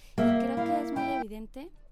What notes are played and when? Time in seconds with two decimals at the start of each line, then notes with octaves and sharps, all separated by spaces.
0.18 A#3 E5
0.57 E4 F5
0.96 E4 G5